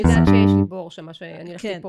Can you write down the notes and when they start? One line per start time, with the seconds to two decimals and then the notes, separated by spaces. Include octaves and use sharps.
0.04 E2
0.16 E2
0.27 G2